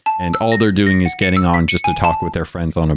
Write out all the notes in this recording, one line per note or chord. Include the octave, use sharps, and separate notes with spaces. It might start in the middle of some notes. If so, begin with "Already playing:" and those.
A5
E6
A#6
A#6
F#5
C#7
E6
B6
C#7
G#5
A5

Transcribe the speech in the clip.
and all they're doing is getting on just to talk with their friends on a